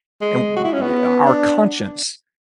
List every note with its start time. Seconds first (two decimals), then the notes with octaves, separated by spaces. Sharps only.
0.21 G#3
0.56 F#4
0.64 E4
0.73 C#4
0.81 B3
1.25 D4